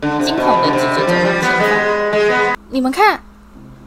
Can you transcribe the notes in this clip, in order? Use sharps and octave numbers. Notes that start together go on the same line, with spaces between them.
D3
C3
B2
C3
D3
C3
G3
F3
G3
B3
G#3
G#3
B3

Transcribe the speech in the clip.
惊恐地指着走廊前方：“你们看，